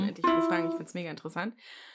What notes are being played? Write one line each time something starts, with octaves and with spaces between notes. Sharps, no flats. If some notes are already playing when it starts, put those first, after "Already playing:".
E4 F4